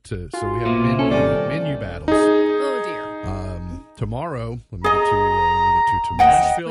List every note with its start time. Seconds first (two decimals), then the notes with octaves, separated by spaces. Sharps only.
0.33 F4 F#4 G#5
0.65 A#2 A#3 B3 C5 E5 D6
0.99 C#4 A4
1.11 C3 D#3 G3 A4 D5 G#5
2.08 D#4 G#4
4.84 G#4 D#5 A#5
6.19 D#5 F#5 G5